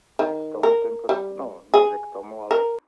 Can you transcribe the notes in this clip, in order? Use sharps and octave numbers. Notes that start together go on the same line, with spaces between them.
D#3
A#4
G3
G#4
A#4